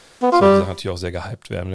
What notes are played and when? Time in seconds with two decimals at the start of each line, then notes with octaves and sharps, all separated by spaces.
0.22 B3
0.32 F4
0.41 G3